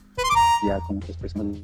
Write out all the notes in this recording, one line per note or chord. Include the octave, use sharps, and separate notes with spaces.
B4
C6
D6
A#5